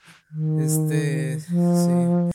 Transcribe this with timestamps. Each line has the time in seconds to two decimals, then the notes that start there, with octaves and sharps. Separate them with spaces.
0.31 D#3
1.48 F3